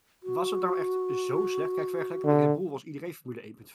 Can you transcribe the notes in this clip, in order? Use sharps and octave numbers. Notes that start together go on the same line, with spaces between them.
F#4
D3